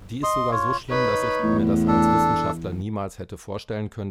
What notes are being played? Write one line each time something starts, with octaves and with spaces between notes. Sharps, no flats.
D#5 C6
F4 C#5
D#4 B4 C#5
E2 A2
D4 A4